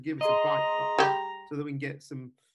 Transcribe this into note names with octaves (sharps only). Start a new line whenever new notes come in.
G#4 D#5 A#5 C6
G3 G4